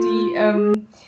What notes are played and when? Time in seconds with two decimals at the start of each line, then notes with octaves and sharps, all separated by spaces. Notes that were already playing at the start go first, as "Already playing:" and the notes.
Already playing: F4
0.53 F4
0.58 G#4